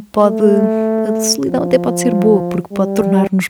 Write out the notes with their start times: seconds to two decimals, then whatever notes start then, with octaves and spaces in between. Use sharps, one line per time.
0.21 A3
1.47 F3
2.73 G3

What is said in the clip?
pode a solidão até pode ser boa, porque pode tornar-nos